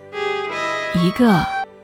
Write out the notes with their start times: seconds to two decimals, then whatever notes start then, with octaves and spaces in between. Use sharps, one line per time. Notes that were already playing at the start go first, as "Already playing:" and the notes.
0.14 G4 G#4
0.49 E4 D#5
0.98 C#6
1.28 G5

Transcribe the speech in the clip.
：“一个